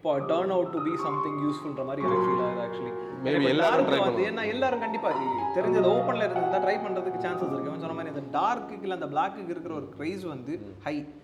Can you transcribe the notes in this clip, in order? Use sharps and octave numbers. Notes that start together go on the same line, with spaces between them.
D6
C3 F3 G#3 D#6
E6
D#6
D#6
C#6
C6
C#6
A#2 F#3 C#6
C6
B5
C6
B5
C#3 F3 G#3
A#5
A5
A#5
B5
A#5
G#5
B2 F#3 E5
D#5
F5
D#5
E5
E5
F#5
G#5
G5
G#5
D#6
C#3 F3 G#3 D6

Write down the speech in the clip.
turn out to be something யூஸ்ஃபுல்ன்ற மாதிரி எனக்கு ஃபீல் ஆகுது ஆக்சுவலி try வந்து ஏன்னா எல்லாரும் கண்டிப்பாக தெரிஞ்சது ஓப்பனில் இருந்திருந்தா ட்ரை பண்ணுறதுக்கு சான்சஸ் இருக்கு. அவன் சொன்ன மாதிரி அந்த டார்க்குக்கு இல்லை அந்த பிளாக்குக்கு இருக்கிற ஒரு க்ரைஸ் வந்து ஹை